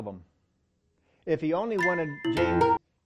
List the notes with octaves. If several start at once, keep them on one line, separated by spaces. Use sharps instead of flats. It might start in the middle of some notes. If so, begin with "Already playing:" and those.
B5 A6 C7
E4
F2
A#4